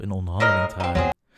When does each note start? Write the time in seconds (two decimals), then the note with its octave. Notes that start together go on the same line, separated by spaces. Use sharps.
0.40 A2 A#4 D#5
0.80 C4 D#4
0.95 E2 F#3 C4 G#4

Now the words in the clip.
in onderhandeling traden,